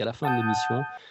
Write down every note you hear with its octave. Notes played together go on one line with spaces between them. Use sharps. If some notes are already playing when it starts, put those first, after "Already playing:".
F#5 A5 D#6 G6